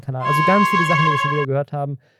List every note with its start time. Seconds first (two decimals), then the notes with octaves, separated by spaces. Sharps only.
0.22 C#5 C6